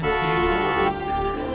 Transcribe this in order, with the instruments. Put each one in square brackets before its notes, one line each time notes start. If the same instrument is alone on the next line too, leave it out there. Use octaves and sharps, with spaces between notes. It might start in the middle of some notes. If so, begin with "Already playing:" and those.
[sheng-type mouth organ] F#4 A4 F5 A5 B5 C#6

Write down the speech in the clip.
eh. Sí.